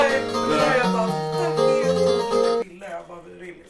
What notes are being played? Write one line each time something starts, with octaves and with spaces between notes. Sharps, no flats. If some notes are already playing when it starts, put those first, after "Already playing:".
Already playing: A#3
G#2 C#5 F5
C#5
A#3 C5 D#5
D#3 C5 D#5
F#3 A#4 C#5
D#3
D#3
A#3 G#4 C5
F2 C5
C#5
G#4 C5
A#3 F4 G#4
A#4 C#5
A#2 G#4 C5
F4 G#4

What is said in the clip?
Nej, det var jag bara, vi har helt olika bilder av vad vi vill i